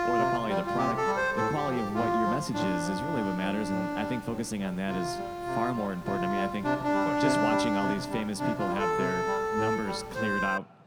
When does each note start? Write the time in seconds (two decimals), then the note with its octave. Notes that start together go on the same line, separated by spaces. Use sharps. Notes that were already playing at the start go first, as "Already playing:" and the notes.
Already playing: F4
0.19 C3
0.49 G3
0.67 F4
0.77 C3 G4
0.97 A4
1.07 G3
1.17 C5
1.36 A2 A4
1.56 G4
1.65 F3
1.75 G4
1.94 A2 F4
2.24 F3
2.54 A2 D4
2.83 F3
3.12 A2
3.42 F3
3.71 A2
4.00 G3
4.29 A2
4.59 G3
4.88 C3 F4
5.17 G3
5.46 C3
5.76 G3
6.05 C3 F4
6.35 G3
6.64 C3 D4
6.84 D4
6.93 G3
7.22 C3
7.51 G3
7.81 C3
8.10 G3
8.39 C3 D4
8.59 F4
8.69 G3
8.78 A4
8.98 C3
9.27 G3
9.57 A2
9.86 G3
10.15 A2 C5